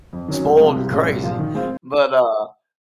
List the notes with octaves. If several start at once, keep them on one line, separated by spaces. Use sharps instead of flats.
F2
D#3 F#3 C#4
C#2
C3 F3 G#3
C2
A#2 G#3 C#4
C2
A#2 F3
D#3
G#3 C4 F4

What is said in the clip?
spoiled and crazy. But uh,